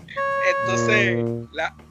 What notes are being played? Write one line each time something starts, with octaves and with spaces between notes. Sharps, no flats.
C#5
A#2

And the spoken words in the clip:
Entonces, la,